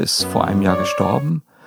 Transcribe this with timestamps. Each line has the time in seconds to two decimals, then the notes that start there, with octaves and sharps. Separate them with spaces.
0.20 F#2 B3
0.66 C#5 D5